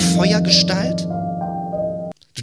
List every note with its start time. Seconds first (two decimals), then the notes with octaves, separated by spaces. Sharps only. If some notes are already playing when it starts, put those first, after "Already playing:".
Already playing: F2 D#3 G3 F5
0.16 D#5
0.47 D5
0.69 D5
0.79 D#5
1.10 F5
1.41 G5
1.72 D#5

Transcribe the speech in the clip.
Feuergestalt? Du